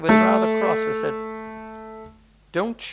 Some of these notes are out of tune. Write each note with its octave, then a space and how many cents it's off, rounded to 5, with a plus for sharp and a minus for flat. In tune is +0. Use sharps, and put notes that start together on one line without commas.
A3 +0 A4 +0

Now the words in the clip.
was rather cross. They said, Don't